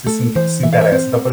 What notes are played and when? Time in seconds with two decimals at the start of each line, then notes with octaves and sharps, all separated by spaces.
0.06 A3 A4
0.36 E3 C5
0.63 E3 E5
0.73 F5
0.81 E5
0.92 C4 C5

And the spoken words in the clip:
que se, se interessam. Então, por